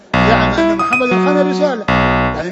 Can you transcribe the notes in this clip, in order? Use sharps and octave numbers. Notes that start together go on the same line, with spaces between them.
B1
E4
D#6
D#7
F#3
B1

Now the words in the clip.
زعم أن محمدا خان الرسالة. يعني